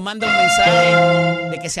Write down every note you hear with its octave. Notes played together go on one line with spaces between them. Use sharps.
F5
E3 C5